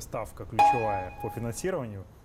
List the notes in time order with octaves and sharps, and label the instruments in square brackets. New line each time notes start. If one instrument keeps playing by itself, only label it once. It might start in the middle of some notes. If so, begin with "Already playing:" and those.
[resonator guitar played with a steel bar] G#5